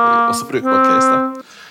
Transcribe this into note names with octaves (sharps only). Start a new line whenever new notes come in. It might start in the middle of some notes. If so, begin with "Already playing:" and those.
Already playing: A#3
C4